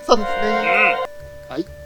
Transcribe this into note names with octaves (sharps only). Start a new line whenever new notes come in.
A#4 C5 F5 F#5 A#5 C6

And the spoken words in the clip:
そうですね。うん。